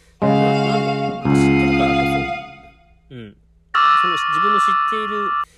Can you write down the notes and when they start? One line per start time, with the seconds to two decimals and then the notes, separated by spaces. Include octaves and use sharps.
0.22 C#3 G#3 F#4 F5
1.25 C#2 F5 F#5 D#6
3.74 C#6 D6 E6 F6 A6 A#6